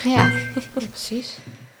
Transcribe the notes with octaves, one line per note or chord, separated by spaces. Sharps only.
A#2 B3 G6 C7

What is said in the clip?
ja, precies.